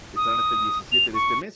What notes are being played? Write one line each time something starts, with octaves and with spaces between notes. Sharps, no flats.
D#6
F7
C#6